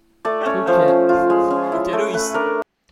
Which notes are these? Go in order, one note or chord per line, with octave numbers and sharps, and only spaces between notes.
A3 D5
C#4 C#5
F3 C5
C#4
F4
G#3
C#4
E4
A3
A3 B4
D4 A#4